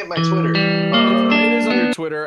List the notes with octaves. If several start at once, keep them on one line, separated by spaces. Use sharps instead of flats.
E3
G3
A#3
D4
B3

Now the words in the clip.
at my Twitter. it's, Uh, on- it is on your Twitter,